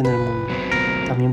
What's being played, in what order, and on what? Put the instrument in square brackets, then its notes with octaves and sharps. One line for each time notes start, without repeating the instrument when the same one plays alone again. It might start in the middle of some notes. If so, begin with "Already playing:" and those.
[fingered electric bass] F#1 [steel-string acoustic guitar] B4
[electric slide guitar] F#3 B3 C4
[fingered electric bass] D2 B2 [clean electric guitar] A#4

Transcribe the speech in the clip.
en el mundo. También